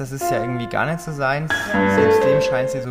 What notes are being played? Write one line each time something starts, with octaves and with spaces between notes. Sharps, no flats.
F4
G#6
G2
A3
C5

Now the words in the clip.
das ist ja irgendwie gar nicht so seins, ja. selbst dem scheint es dir so